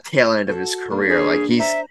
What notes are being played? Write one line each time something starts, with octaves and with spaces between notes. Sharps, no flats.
F#4 A4
G2 A#3 D4
G#4
C5 E5 A#5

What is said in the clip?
tail end of his career. Like he's